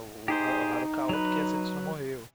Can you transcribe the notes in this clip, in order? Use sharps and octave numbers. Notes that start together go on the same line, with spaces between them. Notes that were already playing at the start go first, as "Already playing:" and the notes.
D#4 G4 G#4 C5
F#3 B4